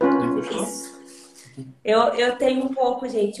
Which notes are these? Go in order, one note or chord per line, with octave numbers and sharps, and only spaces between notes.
C#4 F4 B4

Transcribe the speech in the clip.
Do impostor? Isso. Eu, eu tenho um pouco, gente.